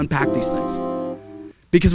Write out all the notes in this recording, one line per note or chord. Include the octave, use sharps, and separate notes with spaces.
G#2 F3 C4 E4 G4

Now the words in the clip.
unpack these things. Because